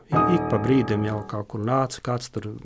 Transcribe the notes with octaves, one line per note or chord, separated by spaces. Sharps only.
D#1 D#4 D#6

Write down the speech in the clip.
Ik pa brīdim jau kaut kur nāca kāds tur